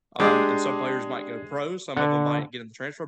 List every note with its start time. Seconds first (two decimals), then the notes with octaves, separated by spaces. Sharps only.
0.20 G#3 D4 G4 G#4
1.96 D3 F#5